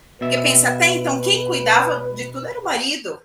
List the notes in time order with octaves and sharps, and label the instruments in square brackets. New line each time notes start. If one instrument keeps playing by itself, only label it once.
[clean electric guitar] B2 E5 [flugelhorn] B4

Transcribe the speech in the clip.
Porque pensa, até então, quem cuidava de tudo era o marido.